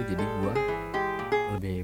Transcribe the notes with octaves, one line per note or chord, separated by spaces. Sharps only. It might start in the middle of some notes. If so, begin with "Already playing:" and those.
Already playing: G3
G#3 A4
C4
G#4
E3
G#3 G4
A#2
G#4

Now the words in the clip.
jadi gua lebih